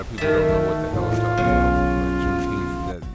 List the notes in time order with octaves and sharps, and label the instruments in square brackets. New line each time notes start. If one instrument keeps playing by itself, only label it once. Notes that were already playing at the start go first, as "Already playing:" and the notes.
[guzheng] D#3 E5 [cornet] A3 [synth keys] A5
[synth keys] A2 [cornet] F4
[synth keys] B1 [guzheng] C#3